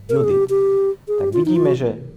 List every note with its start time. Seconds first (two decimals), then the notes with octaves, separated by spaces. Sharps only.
0.09 A#4
0.16 A4
0.24 G#4
0.31 G4
0.50 G4
1.08 G#4
1.20 G4
1.33 F4
1.46 D#4
1.56 F4
1.65 F#4